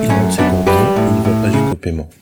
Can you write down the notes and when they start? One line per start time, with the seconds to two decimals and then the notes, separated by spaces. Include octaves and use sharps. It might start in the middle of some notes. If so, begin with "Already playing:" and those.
Already playing: A3
0.09 F#2 C#4
0.38 F#2 B3 D4
0.67 G3 G4 B4
0.96 A2
1.25 A2
1.53 C#3